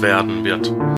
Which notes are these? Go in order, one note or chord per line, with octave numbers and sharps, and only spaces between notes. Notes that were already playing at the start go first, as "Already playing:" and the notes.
Already playing: A2
A#2
D3